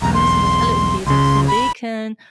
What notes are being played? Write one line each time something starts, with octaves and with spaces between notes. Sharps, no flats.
B1 E2 A#5
C6
C#2 C#3 C6
B5